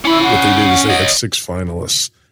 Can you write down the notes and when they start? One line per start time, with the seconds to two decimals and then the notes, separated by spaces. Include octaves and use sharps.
0.05 C#4 E4 B5
0.22 F#5
0.89 C#5 D#5